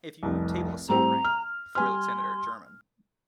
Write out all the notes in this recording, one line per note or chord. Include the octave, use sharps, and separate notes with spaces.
F1 C2
A2 G3 C4 A#5
F6
G3 G#5 C6 F6